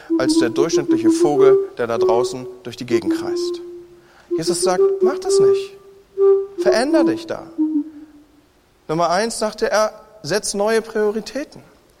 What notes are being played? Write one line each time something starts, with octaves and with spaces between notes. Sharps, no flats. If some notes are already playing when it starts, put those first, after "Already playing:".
E4
D#4
E4
F4
F4
E4
E4
F4
G4
F#4
F4
E4
F4
F4
F4
F#4
G4
F#4
G4
G4
F4
F#4
E4
D#4
D4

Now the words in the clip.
als der durchschnittliche Vogel, der da draußen durch die Gegend kreist. Jesus sagt, mach das nicht. Veränder dich da. Nummer eins sagte er, setz neue Prioritäten.